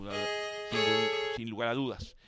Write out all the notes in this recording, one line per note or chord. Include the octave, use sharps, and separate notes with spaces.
G#4 D#5
G#4 A4 C#5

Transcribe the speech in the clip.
sin, sin, lugar a dudas.